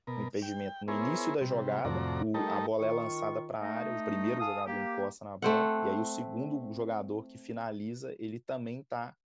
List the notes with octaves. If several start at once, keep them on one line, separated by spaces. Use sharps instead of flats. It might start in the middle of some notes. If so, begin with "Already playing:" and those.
B2 A#4
G5
B3 E4 G#4 A#4 C5 C#5
C3 G3
F2 A2 C3 F#4 D5 A#5
G3 A3 D#4 A4 A#4
D#3 F4 C#6
A3 D#4
A4 F5 G#5 D#6
A#3 G4
A3 C4 F#5